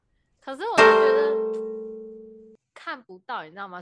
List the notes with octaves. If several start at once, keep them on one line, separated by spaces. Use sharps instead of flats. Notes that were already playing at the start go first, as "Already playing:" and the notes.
G3 A3 A#4 C5